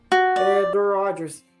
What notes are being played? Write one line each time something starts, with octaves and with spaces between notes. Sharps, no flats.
F#4
D5